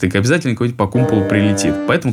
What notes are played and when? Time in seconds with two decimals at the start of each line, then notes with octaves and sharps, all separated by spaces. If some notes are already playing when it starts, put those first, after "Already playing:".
0.94 G2 D#3
1.29 G3
1.66 D4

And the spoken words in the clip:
ты обязательно какой-нибудь по кумполу прилетит. Поэтому,